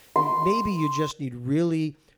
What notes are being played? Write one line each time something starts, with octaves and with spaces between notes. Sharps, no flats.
C6